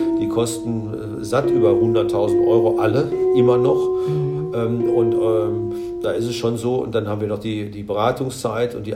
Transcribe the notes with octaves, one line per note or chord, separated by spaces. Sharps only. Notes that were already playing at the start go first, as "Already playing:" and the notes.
Already playing: E4
F4
F4
F#4
F4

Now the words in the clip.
Die kosten satt über 100.000 Euro alle immer noch. Mhm. Ähm, und ähm, da ist es schon so, und dann haben wir noch die, die Beratungszeit und die